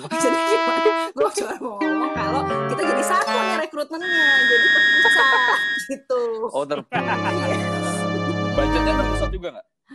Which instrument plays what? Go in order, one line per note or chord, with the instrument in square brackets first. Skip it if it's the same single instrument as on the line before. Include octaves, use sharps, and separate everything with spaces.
[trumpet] E4
[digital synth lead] D#4 [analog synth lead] G4
[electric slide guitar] F2 D#3
[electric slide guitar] C#3 F#3 A3 [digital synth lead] C#5
[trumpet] G#3 [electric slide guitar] A4 D5 F5
[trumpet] A3 [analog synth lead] A5
[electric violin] G#6 A#6
[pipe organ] G#2 D5 [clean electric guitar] F3 C#4
[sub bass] G1 [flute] D#4